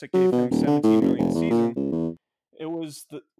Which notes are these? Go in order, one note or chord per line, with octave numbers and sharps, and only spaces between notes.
F#3
B2
D#1
D3
A2
F#1
F1
E2
A#2
C#2
E2